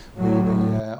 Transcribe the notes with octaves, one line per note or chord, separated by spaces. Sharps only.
A2 F#3